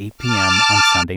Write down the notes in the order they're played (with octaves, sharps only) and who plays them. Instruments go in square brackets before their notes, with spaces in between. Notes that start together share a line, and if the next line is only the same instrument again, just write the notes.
[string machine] A5 D6 F6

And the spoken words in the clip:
8 p.m. on Sunday